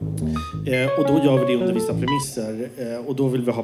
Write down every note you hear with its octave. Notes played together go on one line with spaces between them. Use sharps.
G#1
D#2
D#6
G#1
C7
C#5
C#4
C#5
F#3
A4
A1
B5